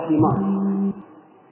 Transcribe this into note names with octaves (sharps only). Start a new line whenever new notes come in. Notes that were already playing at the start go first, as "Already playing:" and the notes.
B2
G3
C3
G3